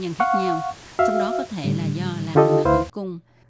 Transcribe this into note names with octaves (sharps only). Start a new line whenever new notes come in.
F5 F#5 C#6
F#4 E5 F5
A2 D3 G3
D3 F4 G4 A4 D#5
D2 E4 B4 C5 F5 C6